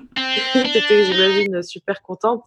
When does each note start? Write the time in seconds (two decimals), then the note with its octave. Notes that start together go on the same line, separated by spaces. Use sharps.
0.18 C4
0.65 D4
1.12 D#4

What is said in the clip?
T'étais, j'imagine, super contente.